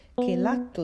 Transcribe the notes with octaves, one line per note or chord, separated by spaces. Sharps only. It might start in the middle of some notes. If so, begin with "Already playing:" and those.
B3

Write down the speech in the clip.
che l'atto